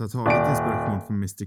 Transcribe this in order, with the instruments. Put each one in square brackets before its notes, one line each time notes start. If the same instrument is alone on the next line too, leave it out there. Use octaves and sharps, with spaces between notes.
[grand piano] D#1 D5 D7